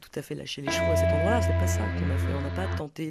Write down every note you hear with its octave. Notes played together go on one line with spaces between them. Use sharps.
F2 E4